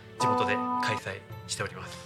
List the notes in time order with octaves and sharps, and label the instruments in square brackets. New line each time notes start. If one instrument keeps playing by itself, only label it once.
[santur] B3 A5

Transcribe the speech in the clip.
地元で開催しております。